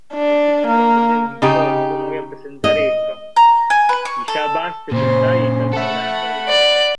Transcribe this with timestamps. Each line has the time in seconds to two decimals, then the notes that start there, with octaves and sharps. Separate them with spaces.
0.14 D4
0.68 A#3
1.42 C#3 D#4 G4
2.64 D#5
3.36 A#5
3.70 G#5
3.89 B4
4.05 C#6
4.28 A4
4.92 A#2 C#3 C5
5.73 A4 E5 F#5 B5
6.49 D5